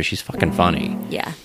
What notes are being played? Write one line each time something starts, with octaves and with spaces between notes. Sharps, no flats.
A#2 G3